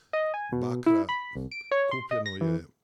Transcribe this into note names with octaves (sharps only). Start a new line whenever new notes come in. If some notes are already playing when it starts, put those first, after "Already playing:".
D#5
G#5
B2
E4
B5
C2
D7
C#5
C6
D#5
A#6
E3